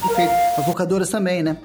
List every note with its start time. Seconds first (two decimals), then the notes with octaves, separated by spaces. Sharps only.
0.02 A#5
0.09 A#4
0.16 F5